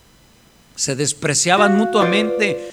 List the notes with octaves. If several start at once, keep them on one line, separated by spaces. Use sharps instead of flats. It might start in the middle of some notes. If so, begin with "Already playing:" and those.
F#4 F5
F4 B4 C5 D5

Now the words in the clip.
se despreciaban mutuamente.